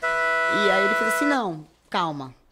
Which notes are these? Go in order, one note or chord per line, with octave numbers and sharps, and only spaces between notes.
B4 E5